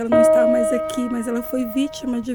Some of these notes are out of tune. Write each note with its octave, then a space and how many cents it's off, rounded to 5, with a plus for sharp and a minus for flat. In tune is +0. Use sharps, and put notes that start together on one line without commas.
D#4 +20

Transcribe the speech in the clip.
ela não está mais aqui, mas ela foi vítima de